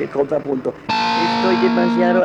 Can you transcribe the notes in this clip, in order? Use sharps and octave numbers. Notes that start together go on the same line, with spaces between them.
A#3 A5